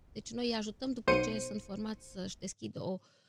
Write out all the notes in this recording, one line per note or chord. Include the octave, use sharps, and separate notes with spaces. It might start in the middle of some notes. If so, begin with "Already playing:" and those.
B1 C5 C#7 D#7